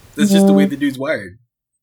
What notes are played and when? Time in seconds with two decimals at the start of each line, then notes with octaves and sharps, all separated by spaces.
0.19 G#3
0.28 G3